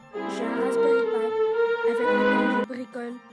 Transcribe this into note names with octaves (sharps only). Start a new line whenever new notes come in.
G3 C4 E4 G#4
A#4
A#4
A4
A#4
G#3 C4 D#4 B4